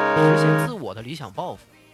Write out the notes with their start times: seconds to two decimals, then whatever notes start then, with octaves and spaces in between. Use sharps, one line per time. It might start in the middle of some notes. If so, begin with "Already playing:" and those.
Already playing: C#3 G#3 D#4 A#4 C#5
0.16 D#3